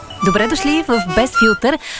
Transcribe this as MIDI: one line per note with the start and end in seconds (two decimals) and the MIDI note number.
0.21 0.35 86
0.37 0.51 69
0.57 0.81 67
0.92 1.02 77
1.06 1.24 66
1.35 1.52 89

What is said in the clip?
Добре дошли в Без филтър,